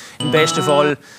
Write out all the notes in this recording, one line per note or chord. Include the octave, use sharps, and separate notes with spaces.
B2 F#7
D3 E6
E3
F#3 F#7
F#7